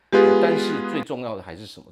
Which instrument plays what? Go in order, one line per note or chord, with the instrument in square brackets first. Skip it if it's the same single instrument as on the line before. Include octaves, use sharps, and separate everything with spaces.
[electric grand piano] G#3 B3 F4 G#4 B4 [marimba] G4